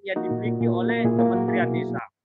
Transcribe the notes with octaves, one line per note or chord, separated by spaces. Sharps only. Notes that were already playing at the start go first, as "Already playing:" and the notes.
A#3 D#4 F#4
A#2
A#2
A#2
A#3
A#3
A#2 E4 G#4
A#3
F#3 F#4 A#4
A#3 E4 G#4
B2
F#3